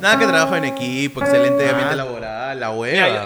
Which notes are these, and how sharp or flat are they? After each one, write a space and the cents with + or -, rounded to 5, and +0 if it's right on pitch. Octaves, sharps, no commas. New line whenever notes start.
C#4 -35
C#4 +25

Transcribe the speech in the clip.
nada que trabajo en equipo, excelente Ah, ambiente laboral, la Mira, hueva.